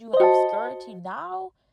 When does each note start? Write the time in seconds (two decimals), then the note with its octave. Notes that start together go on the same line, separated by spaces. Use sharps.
0.13 C5
0.17 D#5
0.20 F#4
0.23 A5